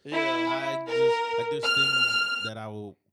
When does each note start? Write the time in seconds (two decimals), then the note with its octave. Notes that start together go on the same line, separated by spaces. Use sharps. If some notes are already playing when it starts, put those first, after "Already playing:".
0.12 E4
0.88 A#4
1.64 F6